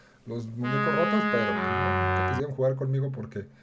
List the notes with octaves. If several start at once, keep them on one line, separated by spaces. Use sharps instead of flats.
G#3
F#2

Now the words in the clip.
los muñecos rotos, pero pues no, nunca quisieron jugar conmigo porque